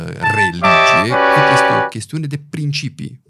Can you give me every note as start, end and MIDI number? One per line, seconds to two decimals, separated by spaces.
0.23 0.50 81
0.63 1.01 67
0.63 1.01 73
0.63 1.01 75
0.63 1.01 76
0.63 1.01 81
0.63 1.01 86
1.12 1.86 61
1.12 1.86 66
1.12 1.86 67
1.12 1.86 71
1.12 1.86 74
1.12 1.86 80